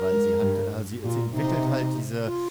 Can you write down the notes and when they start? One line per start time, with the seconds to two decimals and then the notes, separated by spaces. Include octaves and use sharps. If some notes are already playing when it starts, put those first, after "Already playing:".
Already playing: A#4
0.11 G#2
0.41 G2
1.02 A#2 F4 G4
1.33 C3 D#4
2.25 F4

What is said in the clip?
weil sie hat, äh, sie, sie entwickelt halt diese,